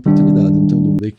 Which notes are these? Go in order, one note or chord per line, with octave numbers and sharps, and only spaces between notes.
D#3 G3 D4